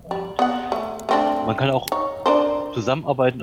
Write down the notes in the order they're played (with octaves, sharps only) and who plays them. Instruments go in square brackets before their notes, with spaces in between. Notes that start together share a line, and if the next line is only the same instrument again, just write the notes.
[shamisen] G3
B3 F#5
A3
A3 C4 D4
D#4 C#5
D4 A#4 C5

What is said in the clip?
und man kann auch zusammenarbeiten,